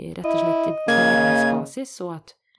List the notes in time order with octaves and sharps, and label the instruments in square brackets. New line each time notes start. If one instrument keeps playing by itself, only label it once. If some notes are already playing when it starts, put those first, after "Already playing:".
[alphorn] E4 [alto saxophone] D#5
[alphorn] C#3 [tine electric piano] A#3 [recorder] G#6